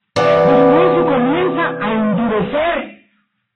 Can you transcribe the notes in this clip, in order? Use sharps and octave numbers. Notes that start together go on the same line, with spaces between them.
C3 E3 B3 D5 F#5